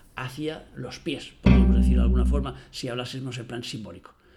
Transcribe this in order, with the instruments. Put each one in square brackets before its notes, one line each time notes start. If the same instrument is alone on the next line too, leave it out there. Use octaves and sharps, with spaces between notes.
[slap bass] B1 G3